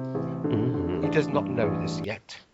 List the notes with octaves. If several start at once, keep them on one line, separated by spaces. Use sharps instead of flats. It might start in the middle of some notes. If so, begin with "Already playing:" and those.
Already playing: C3
A1
D3
D3
A1 D4
G2
A1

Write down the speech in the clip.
Mhm. He does not know this yet.